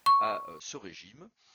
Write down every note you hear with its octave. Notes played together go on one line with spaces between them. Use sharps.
C#6